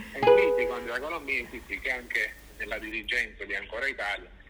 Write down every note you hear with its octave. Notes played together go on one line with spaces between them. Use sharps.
G#4 B4